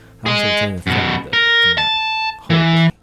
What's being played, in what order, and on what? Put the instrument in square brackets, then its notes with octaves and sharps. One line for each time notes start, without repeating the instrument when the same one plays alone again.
[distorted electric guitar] G#4 D#5
F#2 B2
A#4
A5
E3